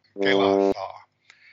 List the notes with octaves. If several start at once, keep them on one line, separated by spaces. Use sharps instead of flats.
G2